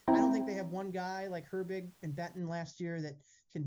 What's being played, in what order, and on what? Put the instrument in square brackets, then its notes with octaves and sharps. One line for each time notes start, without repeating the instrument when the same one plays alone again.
[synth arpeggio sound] C4 E4 G5 A#5